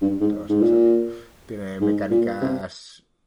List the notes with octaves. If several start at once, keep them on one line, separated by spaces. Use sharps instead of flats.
G2
G#2
G#2
A#2
G#2
A#2
C3